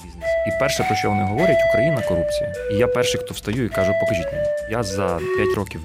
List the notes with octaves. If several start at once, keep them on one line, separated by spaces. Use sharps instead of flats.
E5
E5
F#5
E5
D5
B4
E5
C#5
D5
B4
F#4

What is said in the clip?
бізнесів. І перше, про що вони говорять, Україна корупція. І я перший, хто встаю і кажу, покажіть мені. Я за 5 років